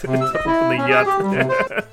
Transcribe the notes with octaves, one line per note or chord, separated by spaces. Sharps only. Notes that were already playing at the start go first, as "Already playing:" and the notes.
C3
E6
D#5
E4
C#4
G#4
G4
G3
C3
C5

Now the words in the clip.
трупный яд.